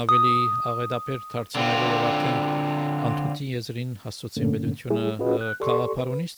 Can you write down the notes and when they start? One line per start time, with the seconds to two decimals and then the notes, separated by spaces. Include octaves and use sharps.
0.09 D#6
1.55 D3 C4 F4
4.36 G2 A#2 D3 A3 A#3 C#4
4.90 G3 E4 G#4
5.19 C#4 F4 F#4 G#4 B4 D#5
5.41 F#6
5.60 G4 A4 D5 C6 C#6
5.99 B4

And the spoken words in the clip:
ավելի աղետաբեր դարձնելու եւ արդեն Անտունտի եզրին հասցուցին պետությունը քաղաքապարոնից